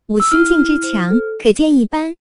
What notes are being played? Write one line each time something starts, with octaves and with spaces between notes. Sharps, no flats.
E6
E4 F6
E4
C5
A4